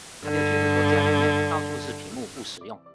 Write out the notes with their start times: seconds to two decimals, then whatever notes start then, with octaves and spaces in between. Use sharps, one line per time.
0.24 G2 D3